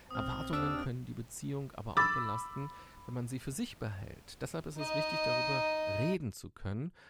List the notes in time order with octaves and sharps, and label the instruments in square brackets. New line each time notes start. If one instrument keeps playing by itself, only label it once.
[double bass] B1 C4 [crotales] D#6 F6
[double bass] D#2 C4 [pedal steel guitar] D4 [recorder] E6 [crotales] D7
[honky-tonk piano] B5 D6 E6 A6
[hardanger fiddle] D#4 D#5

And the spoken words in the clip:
Erwartungen können die Beziehung aber auch belasten, wenn man sie für sich behält. Deshalb ist es wichtig, darüber reden zu können,